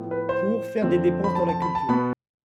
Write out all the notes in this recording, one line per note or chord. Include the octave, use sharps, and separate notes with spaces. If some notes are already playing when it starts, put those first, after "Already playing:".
Already playing: A2 F3 B3
B4
C5
F2 D3 F3 A3 C4
B5
A5
A5
B5
A5
B2 B3 B5